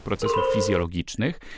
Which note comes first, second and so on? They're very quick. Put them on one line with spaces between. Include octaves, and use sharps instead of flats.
A#4 C6 A4 B5 C5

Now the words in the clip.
procesów fizjologicznych,